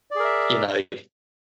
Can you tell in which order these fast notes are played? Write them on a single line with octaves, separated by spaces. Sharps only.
D5 G#4 A#4 E5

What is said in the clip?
you know,